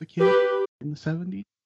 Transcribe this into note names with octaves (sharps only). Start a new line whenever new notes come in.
G4 B4